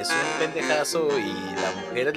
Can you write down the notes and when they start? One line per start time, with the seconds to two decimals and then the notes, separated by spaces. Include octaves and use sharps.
0.10 E3
0.23 D#3
0.38 C#3
0.61 C3
1.09 A2
1.57 F#2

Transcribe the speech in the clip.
es un pendejazo y la mujer es